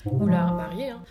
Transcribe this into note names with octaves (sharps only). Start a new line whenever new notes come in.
G#2
C3
G#3
F3